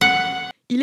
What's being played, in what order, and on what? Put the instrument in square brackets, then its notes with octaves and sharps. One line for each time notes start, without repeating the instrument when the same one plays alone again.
[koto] F#5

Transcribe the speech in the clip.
Il